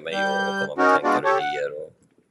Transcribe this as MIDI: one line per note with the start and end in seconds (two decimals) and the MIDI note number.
0.12 0.65 55
0.12 0.65 91
0.78 0.96 61
0.78 0.96 63
0.78 0.96 66
0.78 0.96 70
1.04 1.17 56
1.04 1.17 59
1.04 1.17 62
1.04 1.17 65
1.04 1.17 66
1.04 1.17 74
1.25 1.38 67
1.25 1.38 69
1.25 1.38 73
1.39 1.59 78